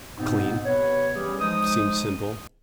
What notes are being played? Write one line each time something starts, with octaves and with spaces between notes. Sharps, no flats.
G#2 B2 B3 C4 D#4
C3 B3 B4 C#5
E3 G3 C#4 G4 G#4
F3 G#3 D#4 D#6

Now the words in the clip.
clean, seemed simple,